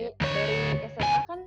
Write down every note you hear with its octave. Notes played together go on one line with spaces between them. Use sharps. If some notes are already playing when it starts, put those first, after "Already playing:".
D2 C#5
C#2 G#5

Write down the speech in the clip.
iya. dari SMA kan